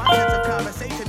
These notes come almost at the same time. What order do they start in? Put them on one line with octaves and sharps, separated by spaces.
C6 F5 A#4 B4